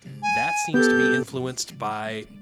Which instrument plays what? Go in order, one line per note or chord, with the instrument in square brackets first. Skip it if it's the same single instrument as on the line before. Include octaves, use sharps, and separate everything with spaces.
[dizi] G#5
[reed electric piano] B3 [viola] G4 A4 [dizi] G6